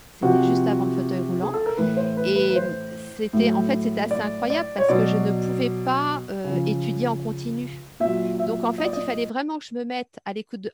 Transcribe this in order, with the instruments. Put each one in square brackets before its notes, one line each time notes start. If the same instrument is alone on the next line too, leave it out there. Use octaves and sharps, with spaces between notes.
[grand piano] C3 F3 F#4
G#4
A4
A#4
A2 E3 B4
C5
B4
B4
B4
C5
A2 F#3
D5
D5
C#5
B2 F#3 D5
C#3
F3
A#2 F#3 E5
E5
D#5
D5
D#5